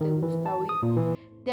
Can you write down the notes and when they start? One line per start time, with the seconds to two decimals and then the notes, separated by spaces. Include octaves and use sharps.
0.01 D#3
0.22 E3
0.46 A5
0.69 D#6
0.83 A#2
0.97 E3